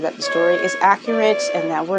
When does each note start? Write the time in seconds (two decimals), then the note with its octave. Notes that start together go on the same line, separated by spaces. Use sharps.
0.22 C#5
1.07 D5